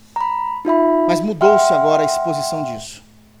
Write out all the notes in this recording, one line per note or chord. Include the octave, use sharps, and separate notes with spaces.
A#5 B5
D#4 F4 E5 B5
E5 F#5 G5 C6 F6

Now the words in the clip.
Mas mudou-se agora a exposição disso.